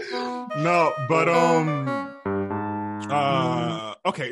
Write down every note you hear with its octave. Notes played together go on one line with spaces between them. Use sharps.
B3
D#5
C#3
B3
D5
C#4
G2 G4
G#2 A5
E3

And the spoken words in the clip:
no, but um, uh, okay.